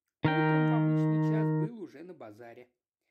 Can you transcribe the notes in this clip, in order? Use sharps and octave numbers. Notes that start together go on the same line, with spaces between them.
D#3 A#4 G5